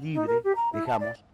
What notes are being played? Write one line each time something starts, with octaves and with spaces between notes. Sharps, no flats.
D#4
A#4
G4
A#5
E4
A5
D5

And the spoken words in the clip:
libre dejamos